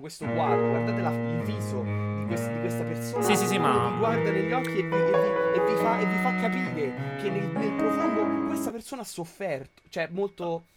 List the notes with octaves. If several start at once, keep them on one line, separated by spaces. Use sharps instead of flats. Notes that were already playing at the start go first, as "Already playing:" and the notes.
A#2
G#4
A#4
G#2
G#2
A#2
A#2 G#4
F#4
G#4
B2
G#4
F#2
E3 A#4
E3 B4
C#5
B4
G#4
F#3 D#4
B2
C#3
E3
G#3 C#4
D#4
E4
C#4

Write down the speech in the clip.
questo quadro, guardate la- il viso di, quest- di questa persona, Sì, sì, sì, ma- vi guarda negli occhi e vi, e vi- e vi fa, e vi fa capire che nel, nel profondo questa persona ha sofferto, cioè molto...